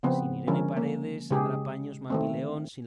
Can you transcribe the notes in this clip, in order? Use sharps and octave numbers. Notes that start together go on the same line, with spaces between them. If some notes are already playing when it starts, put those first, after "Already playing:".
C#3 F3 B3 C4
D3 F3 G#3 C#4 A#4
A#3
C#3 G#3 G4 G#4
D#3 A3 C4